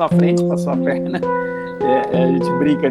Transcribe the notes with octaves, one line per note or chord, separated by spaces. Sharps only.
F3
C4
B4
G#4
F3
B4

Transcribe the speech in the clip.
na frente, passou a perna. É, é, a gente brinca